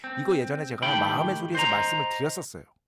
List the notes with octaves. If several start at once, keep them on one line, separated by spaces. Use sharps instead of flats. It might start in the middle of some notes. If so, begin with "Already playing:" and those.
C4
A2 D#3 G4 G5 B5
C5 D#5 A#5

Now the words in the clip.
이거 예전에 제가 마음의 소리에서 말씀을 드렸었어요.